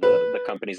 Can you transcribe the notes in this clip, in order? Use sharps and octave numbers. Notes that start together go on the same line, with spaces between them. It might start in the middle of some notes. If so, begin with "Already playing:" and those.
B4